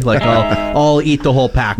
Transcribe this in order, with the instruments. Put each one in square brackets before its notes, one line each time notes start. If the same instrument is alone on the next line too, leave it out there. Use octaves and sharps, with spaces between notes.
[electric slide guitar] G#3 D#4 [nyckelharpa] E5